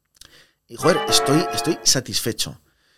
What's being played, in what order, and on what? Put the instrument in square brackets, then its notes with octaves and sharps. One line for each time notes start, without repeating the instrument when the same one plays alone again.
[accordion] G#4 E5 G5 [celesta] D6
[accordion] G#3 G4 D5 [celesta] A4 G#5 F#7
[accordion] C#4 E4 F#4 [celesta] A4 F5 E6
[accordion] A#2 G#5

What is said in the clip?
Y joder, estoy, estoy satisfecho.